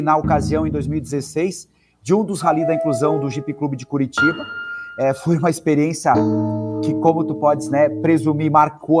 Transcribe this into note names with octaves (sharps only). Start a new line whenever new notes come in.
D#2 G#2
F#5
E5
G#4
F6
A2 D#4 A4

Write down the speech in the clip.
na ocasião, em 2016, de um dos rally da inclusão do Jeep Clube de Curitiba. É, foi uma experiência que, como tu podes né, presumir, marcou